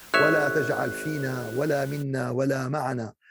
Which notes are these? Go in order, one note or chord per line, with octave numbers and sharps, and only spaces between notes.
G#1 C#5 E5 F#6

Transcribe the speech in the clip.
ولا تجعل فينا ولا منا ولا معنا